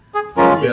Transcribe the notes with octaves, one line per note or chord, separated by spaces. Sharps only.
G#4
F#2 F3 G#3 C#4 F4 A#4